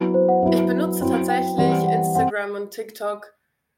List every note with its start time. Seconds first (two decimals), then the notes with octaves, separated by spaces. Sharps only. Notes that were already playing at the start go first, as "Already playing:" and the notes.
Already playing: F#3 B3 E4 B4
0.14 C5
0.29 F#5
0.43 F#3 B3 E4 E5
1.00 F#3 C4 E4
1.29 G5
1.58 E3 G3 C4 E4 F#5
1.87 F#5
2.15 C4 F#5